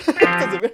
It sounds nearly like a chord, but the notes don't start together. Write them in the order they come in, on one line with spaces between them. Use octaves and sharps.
F4 G4 F3 C4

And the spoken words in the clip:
Estás a ver?